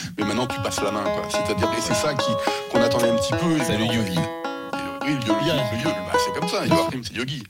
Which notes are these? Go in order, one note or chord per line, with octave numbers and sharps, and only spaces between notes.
C#4
C#4
C#4
G#3
G#3
E4
G#3
C#5
G#4
C#4
C#5
E3
E3
E3
E3
C#4
C#4
C#4
E4
G#3
G#3
B4
G#4
E4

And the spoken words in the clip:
mais maintenant tu passes la main, quoi. C'est-à-dire et c'est ça qui qu'on attendait un petit peu. Salut, maintenant, Yogi. bah, Oui, le, le, Bien, le- le- bah, c'est comme ça. Joachim, c'est Yogi.